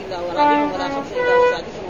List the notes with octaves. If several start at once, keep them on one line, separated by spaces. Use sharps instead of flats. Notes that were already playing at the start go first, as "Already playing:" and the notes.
D4
C#4
B4